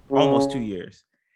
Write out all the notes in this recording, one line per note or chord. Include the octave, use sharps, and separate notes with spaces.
C#3